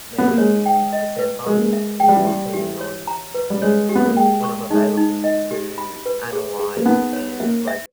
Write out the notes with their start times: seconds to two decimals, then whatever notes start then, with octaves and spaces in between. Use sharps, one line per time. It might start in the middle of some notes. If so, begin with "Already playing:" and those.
0.18 B3
0.28 A#3
0.38 G#3 C#5
0.66 G5
0.93 D#5
1.19 B4
1.46 G#3 A#4
1.54 A#3
1.62 G#3
1.73 E5
2.00 G#3 G5
2.08 G3
2.16 E3
2.25 G3 G4
2.53 E3 G4
2.81 C#5
3.07 A#5
3.34 B4
3.50 G3
3.62 G#3 C#5
3.89 G4
3.95 B3
4.05 A#3
4.16 G#3 G5
4.44 C#6
4.70 G#3 D#4
4.97 D#4
5.24 D#5
5.51 G4
5.78 B5
6.06 B4
6.33 G#4
6.60 G#4
6.77 A#3
6.86 B3 D#4
7.13 C#5
7.40 A#3 E5
7.68 E5